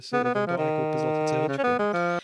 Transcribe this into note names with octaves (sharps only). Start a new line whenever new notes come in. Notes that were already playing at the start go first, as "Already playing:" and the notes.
B3
B3
G#3
F3
D#3
C#3
C#4
B3
G#3
F3